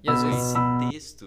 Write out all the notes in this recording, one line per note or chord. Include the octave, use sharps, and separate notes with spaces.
B2 B5 E6
B2
B2 B5 E6